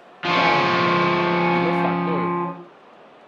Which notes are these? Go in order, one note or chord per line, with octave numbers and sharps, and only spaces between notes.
F3 C#4